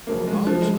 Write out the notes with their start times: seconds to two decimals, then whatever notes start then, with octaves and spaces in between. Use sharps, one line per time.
0.07 F1 F2 C#3 F#3 A#3
0.28 G#3
0.47 F3
0.62 G#3